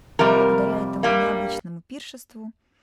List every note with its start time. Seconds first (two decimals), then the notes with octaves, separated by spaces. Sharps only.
0.19 F2 C3 G3 A#4
1.03 G2 G3 A#3